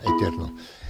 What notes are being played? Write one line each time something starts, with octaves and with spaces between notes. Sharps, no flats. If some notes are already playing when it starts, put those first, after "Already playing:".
B3 E4 G#4 B5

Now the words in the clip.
eterno